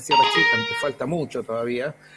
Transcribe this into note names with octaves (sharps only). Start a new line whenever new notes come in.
A#5
G#4
A#4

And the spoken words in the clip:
Sierra Chica, aunque falta mucho todavía,